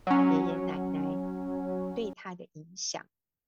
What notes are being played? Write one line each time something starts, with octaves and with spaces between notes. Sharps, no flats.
F#3 C#4